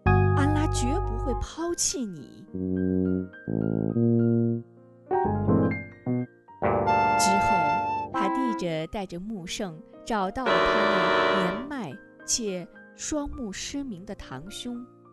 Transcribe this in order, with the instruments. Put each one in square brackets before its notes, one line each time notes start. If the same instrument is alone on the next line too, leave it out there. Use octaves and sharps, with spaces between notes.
[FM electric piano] G1 F#4 G#5 D#6
[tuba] F#2
A1
A#2
[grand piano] F#4 G4 G5 A#5
G1 G#3 G#5
G2 A#2 E3 G#3 A3 C4
C7
B2
[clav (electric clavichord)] D2 G2 A#2
[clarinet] F5 [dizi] A5
[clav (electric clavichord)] C4 [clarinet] E4
[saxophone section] D#2 D3 F#3 A#4 D5 E5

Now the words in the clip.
安拉绝不会抛弃你。之后，哈蒂着带着穆圣找到了他那年迈且双目失明的堂兄